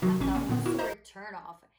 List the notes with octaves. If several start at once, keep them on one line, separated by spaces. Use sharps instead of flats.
C3 D#3 F#3 F#4
A1 C3 C#4 C#6
A#3 C#4
A#2 D3 B3
E4 F#4 A#4
C5 D#5 A#5